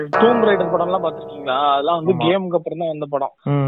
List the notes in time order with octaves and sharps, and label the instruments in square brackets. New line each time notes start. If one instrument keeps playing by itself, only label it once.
[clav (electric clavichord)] C2 G#2 D#3 E3 F#3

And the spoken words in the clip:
டூம் ரைடர் படம் எல்லாம் பாத்திருக்கீங்களா? அதெல்லாம் வந்து. கேமுக்கு அப்புறம் தான் வந்த படம்.